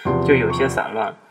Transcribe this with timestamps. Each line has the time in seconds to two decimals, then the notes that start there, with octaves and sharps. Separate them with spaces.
0.05 E2 C3 F3 C6
0.50 C#6